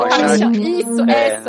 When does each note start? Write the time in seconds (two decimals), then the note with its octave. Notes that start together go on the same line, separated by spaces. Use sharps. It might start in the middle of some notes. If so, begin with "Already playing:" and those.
0.16 G#3
0.43 A#3
0.55 G#3
0.64 A#3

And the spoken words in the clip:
colocaram o chão. Isso, É, essa.